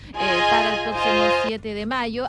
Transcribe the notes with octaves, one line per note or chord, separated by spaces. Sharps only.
F4 G#4 D#5 G#5
F4 C5 D#5 G#5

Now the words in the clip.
eh, para el próximo 7 de mayo.